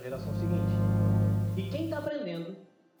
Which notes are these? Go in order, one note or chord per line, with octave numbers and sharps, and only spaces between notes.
G#1 F3